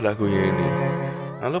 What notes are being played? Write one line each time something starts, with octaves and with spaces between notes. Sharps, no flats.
C#3 F3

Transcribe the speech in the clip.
lagunya ini. Lalu